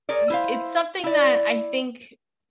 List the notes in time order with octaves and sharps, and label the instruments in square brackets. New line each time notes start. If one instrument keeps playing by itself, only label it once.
[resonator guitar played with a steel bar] G#4 A#4 C#5 D5
E4 C5 F5
E4 D5